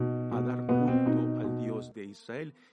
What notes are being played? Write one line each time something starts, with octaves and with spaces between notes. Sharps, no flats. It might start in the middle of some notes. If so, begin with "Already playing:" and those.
Already playing: B2 D#4
B2
B2 B3
C4
B2 D#4
B2